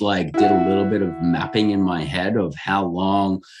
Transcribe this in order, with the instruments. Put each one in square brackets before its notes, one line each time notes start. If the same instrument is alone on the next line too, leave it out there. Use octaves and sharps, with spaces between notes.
[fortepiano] E4 F#4